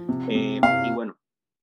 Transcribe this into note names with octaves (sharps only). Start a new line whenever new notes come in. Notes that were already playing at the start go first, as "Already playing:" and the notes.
Already playing: F3
C3
C3
C3 F5